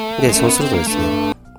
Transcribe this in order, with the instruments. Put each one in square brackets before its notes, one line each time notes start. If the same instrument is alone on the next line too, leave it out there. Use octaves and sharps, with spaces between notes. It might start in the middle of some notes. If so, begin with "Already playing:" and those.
Already playing: [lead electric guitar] A3
G#3
[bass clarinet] F#2 [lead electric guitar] A3
[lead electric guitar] B3
[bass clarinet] F#2 [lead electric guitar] C4
[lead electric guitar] A#3
[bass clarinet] G2 [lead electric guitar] A3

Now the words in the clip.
で、そうするとですね、